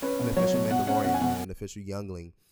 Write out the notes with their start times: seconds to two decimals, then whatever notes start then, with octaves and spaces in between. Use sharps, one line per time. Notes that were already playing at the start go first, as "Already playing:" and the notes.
0.02 C#4 B4
0.19 B2
0.36 F#3 C#5
0.54 B2
0.70 B2 F#5
0.87 C#4 F#5
1.04 B2 F#5
1.14 G#5
1.21 B2 F#5